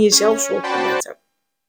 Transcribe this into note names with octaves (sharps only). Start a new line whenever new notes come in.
C#4
F#4 C5 D5 G5 A5 B5